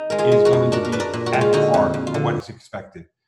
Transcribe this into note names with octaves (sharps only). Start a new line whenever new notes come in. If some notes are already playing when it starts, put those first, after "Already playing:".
Already playing: D#4
G#3 A#4
F4 G#4
G#3
F#4 A#4
F#2
D4 F#4 A#4
A#4
D4 B4
A#4 D5
A#2
F#4 A#4
G#3
F4
D3 D#4 F#4
F2
F2
F4
D3